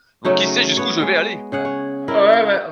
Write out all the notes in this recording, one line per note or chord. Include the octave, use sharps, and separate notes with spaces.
C#3 F#3 A3 D#4
B3 C#5
G#3
C#3 G#4 F#5
C#5
E4 A#4